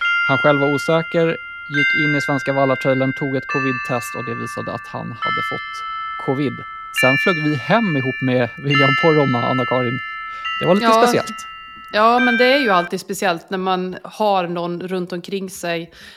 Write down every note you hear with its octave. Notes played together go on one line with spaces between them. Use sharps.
F6 C7 F7
G6 C7 F7
D6 A6 E7
E6 A6 C7 G7
A6 D7 F7
E6 A6 C7 F7
E6 B6 F7
G6 D7 G7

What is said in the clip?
Han själv var osäker, gick in i Svenska Vallartrailern, tog ett covid-test och det visade att han hade fått covid. Sen flög vi hem ihop med William Poromaa, Anna-Karin. Det var lite Ja. speciellt. Ja, men det är ju alltid speciellt när man har någon runt omkring sig